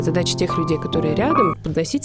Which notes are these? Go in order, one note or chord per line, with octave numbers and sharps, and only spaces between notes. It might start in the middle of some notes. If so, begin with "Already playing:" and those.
Already playing: C3 F3 A3
C6 D6
A#2 G3 A#3
D6
C#6 D#6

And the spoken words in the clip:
задача тех людей, которые рядом, подносить